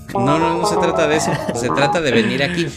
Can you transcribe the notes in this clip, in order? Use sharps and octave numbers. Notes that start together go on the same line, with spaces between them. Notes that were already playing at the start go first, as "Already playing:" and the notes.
G3
E4
A#4
G#3
F#3
E5
G#1
D4
D#5
A#2
D#2
G#5